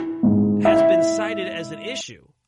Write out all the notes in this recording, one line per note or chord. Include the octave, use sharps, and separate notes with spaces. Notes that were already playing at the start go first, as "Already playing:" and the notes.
Already playing: E4
G#2
E4 E5